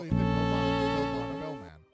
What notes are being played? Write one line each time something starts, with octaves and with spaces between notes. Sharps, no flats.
A#1 C#4 A4